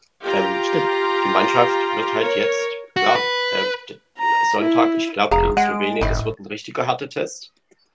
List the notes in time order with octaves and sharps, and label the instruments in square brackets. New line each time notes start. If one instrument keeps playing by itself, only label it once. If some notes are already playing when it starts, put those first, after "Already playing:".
[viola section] F4 G4 A#5
A#4 C#5
[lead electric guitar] F#4
B4
[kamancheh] A#5
E4
[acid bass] F1 [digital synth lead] G#4 [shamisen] F5 A#5
[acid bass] G#3 [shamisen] F#5 [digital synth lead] D7
[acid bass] G1 [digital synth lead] A2 [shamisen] D#3 E4